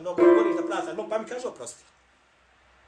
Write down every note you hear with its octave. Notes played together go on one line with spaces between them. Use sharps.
E4 F4 C5 D5